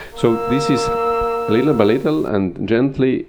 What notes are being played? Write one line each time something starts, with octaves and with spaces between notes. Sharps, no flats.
A#3 E6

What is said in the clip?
So this is little by little and gently.